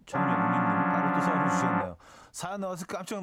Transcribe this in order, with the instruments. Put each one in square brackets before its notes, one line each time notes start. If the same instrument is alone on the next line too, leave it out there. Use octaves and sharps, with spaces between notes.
[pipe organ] F3 F#3 C#4 D4